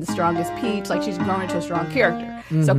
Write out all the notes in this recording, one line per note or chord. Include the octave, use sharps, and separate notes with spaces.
G#2
F4
G3
D4
G#2
D4
D#3
A#3